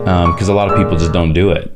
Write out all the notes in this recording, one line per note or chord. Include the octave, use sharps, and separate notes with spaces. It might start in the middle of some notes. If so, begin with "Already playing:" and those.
Already playing: A#2 G#3
C#6
A#2 G#3 E6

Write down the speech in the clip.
Because a lot of people just don't do it.